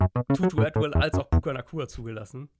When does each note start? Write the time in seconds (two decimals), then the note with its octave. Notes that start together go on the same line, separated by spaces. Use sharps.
0.01 F#2
0.16 B2
0.30 C#3
0.43 F#3
0.58 A2
0.76 A2
0.95 E2
1.13 F#2
1.33 E2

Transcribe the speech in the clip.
Tutu Atwell als auch Puka Nakua zugelassen.